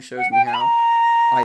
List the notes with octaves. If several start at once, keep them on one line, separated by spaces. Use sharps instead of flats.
F#5
G5
G#5
B5
A#5